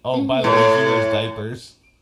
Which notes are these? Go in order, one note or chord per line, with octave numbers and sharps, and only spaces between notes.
A2